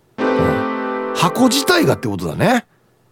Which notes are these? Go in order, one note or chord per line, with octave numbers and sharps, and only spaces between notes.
A3 C4 D#4 G4 B4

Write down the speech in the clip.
うん、箱自体がってことだね。